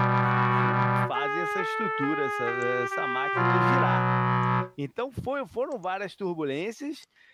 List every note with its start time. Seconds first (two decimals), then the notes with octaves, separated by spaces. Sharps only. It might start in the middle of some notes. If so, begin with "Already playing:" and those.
Already playing: B2 G3
0.24 F#4
1.14 G#4
1.57 A4
2.02 G#4
2.46 G4
2.91 G4
3.35 B2 F#3 F4